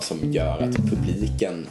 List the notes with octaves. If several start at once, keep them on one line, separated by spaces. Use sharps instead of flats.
D3
B1
B2
G#2 C#3 G#3 A3
C2 A2 C#3
C2